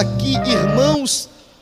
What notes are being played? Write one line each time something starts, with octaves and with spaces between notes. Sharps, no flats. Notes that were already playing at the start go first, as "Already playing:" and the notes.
Already playing: C2 A#2 G3 D5
C2
G3 F5
D#5
D5
D3 D#5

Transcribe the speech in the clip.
aqui, irmãos,